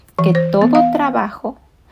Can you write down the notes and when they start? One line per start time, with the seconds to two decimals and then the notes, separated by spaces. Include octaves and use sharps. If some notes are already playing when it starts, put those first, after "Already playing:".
0.19 E3
0.35 C5
0.61 B3
0.75 F5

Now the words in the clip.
que todo trabajo